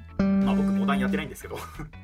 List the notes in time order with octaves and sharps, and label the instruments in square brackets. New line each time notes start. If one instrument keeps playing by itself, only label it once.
[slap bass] G3